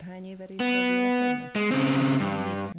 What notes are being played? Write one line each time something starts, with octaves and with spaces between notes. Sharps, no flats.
B3
G#3
C#3 C4
G2